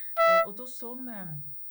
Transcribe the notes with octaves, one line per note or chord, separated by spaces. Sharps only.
E5